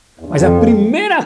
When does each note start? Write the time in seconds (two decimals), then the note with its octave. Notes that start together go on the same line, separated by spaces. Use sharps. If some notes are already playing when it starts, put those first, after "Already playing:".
0.19 E2
0.25 G2
0.30 F3
0.35 F2